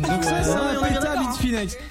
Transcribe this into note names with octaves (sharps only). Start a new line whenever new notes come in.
F#5
G#5
D#4 G#4 C#5
F#5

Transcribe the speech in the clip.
Donc ça, ça a pété à. Bitfinex.